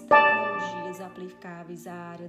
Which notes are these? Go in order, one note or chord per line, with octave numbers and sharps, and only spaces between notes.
D5 A5